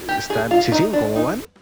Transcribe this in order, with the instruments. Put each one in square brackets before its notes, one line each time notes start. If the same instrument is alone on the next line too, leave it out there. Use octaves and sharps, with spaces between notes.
[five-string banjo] G4
G#4
F4
D#4
D4
D#4